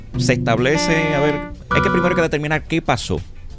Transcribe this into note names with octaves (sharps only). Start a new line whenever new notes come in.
B2 D3 F3
F#3 D4
E2 C#3 F#3 B4 D6 F6 F#6